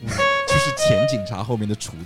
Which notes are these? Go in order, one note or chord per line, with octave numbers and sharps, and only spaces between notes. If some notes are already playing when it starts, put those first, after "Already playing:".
C#5
C#5
D#5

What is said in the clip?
就是前警察后面的厨子。